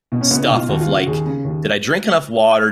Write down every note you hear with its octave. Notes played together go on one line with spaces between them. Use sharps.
B2
C#4
C#2 B3
D#4
B2
F4
D#2 F#4
F4
C#3
F#4
D#2 G#4
C#3
D#2